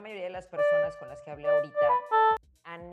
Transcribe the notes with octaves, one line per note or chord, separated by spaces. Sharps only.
D5
D5
D5
B4
A4